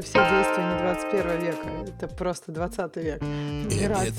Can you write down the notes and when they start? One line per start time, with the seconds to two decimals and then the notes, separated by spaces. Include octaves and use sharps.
0.15 D#4 A4 C5 G5 F6
3.22 D3
3.68 G1